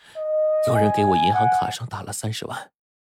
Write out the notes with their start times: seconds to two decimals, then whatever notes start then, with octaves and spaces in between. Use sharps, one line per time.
0.16 D#5
0.75 G#5
1.34 F#5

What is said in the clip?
有人给我银行卡上打了三十万，